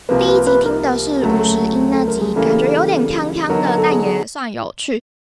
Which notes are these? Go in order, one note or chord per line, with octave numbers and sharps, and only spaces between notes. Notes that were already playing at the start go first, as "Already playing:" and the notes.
C2 C3 F3 A#3 B4
B4
B4
A#4
D2 C#3 F#3 A3
A4
A#4
G#4
C#3 E3 G3 A#3 A4
D3 F#3 B3 D#4 F#4 A#4
A#4
A4
G#4
G#4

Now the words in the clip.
第一集听的是五十音那集，感觉有点锵锵的，但也算有趣。